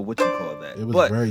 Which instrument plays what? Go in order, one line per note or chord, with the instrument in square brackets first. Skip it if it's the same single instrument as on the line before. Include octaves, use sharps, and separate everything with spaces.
[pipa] D4 C5 D5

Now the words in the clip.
what you call that. It was but very